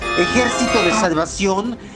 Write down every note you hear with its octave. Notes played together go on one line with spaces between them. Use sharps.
A#2 G#4 A6
F2
E3 C5 F5 C6
C#4 E4 D#6
A3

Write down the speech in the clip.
Ejército de Salvación